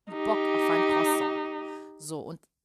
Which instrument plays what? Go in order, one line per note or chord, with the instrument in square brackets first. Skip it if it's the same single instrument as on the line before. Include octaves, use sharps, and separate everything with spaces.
[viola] D#4 G4